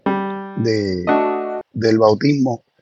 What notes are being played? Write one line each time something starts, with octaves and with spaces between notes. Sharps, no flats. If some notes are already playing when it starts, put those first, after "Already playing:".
G3
A3 D4 F#4 D#5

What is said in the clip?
de, del bautismo